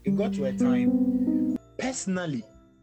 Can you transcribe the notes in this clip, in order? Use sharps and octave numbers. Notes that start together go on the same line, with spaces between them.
G3
B3
C4
D#4